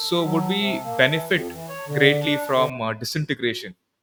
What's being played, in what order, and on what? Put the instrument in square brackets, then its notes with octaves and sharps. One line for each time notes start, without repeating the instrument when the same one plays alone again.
[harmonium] F#3
C3
A#3
E3
F2
E3
C#5
D3
D4
D3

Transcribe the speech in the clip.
So, would we benefit greatly from uh, disintegration?